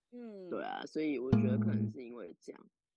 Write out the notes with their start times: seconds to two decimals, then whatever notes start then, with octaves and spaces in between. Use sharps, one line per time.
1.32 A2 G#3 A#3